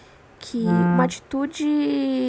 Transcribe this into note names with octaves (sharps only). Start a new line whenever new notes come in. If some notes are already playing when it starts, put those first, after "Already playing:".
F3